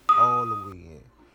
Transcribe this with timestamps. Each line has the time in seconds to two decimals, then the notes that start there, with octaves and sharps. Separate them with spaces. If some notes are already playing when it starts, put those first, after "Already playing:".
0.09 D#6